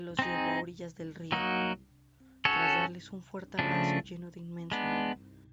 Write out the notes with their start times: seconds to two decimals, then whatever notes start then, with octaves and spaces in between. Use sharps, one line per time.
0.19 C4 D#4 G#4
1.32 F#3 A#3 D#4 F#4
2.45 C#4 F#4 A4 C#5
3.59 C#3 F3 A3 D4
4.72 G#3 B3 D4